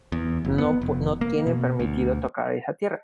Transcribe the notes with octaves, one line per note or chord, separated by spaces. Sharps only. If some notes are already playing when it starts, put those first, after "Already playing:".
E2
F#1
B3
F1
A#3
B2
D2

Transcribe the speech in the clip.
No, no tienen permitido tocar esa tierra.